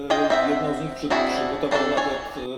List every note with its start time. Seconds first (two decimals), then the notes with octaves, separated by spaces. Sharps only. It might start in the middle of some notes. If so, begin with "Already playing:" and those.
0.10 F4 G#4 D#5 G5
0.30 C4 E5 F#5
1.10 C4 D4 E4 F#4 G#4
1.71 C4 D4 F4 F#4 A4
1.97 C#5 G#5